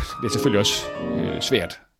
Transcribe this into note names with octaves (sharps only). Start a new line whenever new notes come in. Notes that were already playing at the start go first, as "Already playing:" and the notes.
Already playing: D6 E6
D#6
D3 G3 C4 F4 G#4 D6
B5
A5
D#5
D5
F2 C3 D#3 G3 A#3 C#5
D#5
E5
F5
E5
F5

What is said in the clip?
det er selvfølgelig også øh, svært